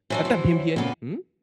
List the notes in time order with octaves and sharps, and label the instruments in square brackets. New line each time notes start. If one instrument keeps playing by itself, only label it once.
[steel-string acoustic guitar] E3 A3 D4 [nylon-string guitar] F#3 [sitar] C5
[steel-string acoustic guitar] E3
[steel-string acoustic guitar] A#2 B3 [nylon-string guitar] C#3 A#3 [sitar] A4